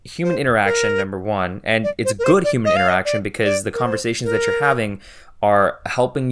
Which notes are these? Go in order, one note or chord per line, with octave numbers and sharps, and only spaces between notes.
C5
A#4
D5
C5
A#4
C5
D5
D#5
F5
D#5
D5
D5
A#4
C5
A#4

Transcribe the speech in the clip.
human interaction number one, and it's good human interaction because the conversations that you're having are helping